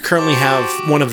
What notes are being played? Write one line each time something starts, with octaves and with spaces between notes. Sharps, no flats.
F#4 G4 C5 A5 D6